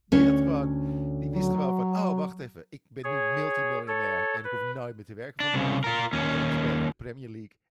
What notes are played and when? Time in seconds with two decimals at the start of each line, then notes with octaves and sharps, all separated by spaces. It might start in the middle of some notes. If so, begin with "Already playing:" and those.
0.12 D2 C#4 C#5
1.34 F#3
3.04 G#4 C#5
3.88 A4 C#5
4.45 B4
5.40 D4
5.54 C2 C#3
5.84 F4 A#4
6.13 D#2 C#4